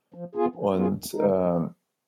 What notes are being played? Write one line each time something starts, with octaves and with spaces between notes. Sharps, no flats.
F3
B3 F4 G#4
F3
B3 F4 G#4
D#2
D3 G#3 D#4
D#2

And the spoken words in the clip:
Und, äh,